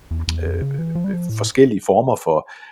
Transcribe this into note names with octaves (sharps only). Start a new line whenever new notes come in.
E2
E2
F2
C#3
E3
F3
G3
F3
A2